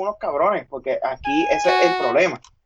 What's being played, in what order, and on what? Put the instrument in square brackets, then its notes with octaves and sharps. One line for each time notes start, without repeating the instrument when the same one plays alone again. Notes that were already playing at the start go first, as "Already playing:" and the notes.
[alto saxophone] G#5
[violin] F#4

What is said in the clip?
unos cabrones, porque aquí ese es el problema.